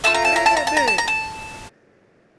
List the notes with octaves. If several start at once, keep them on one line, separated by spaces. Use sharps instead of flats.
A3 D4 F4 A5
A#5
A5
A#5
A5
A#5
A5
A#5
A5
A#5
A5